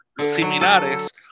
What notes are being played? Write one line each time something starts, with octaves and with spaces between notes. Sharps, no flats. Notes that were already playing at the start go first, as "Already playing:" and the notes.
D3
F#3
A4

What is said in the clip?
similares,